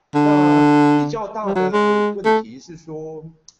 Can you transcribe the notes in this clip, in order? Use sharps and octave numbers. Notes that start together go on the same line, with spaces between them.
D3
G3
F#3
G#3
A3